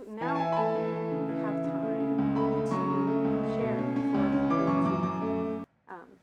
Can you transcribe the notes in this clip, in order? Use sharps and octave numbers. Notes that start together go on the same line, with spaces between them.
E3 G#5
A5
E4 G#5
B5
A3 A5
E3
A3
C#3
E3
E4
C#3
A3
C#3
C#2
A3 B5
C#3
F#3 C#6
C#3
A3
C#2
A3
B2
C#4
C#4
C#2
C#4
E3 D6
F#2 C#6
F#2 D6
F#2 D6
A3